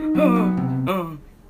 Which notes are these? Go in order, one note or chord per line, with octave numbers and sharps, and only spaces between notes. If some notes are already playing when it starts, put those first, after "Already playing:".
Already playing: D#4
F#3
B3
C3